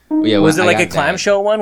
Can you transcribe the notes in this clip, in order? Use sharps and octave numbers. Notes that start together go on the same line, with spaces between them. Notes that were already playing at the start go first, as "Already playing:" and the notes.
D#4